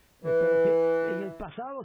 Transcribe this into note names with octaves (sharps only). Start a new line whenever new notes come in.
E3